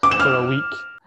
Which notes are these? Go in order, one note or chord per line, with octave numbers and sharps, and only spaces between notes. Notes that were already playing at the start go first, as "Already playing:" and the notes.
D6
E7
F6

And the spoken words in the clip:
for a week.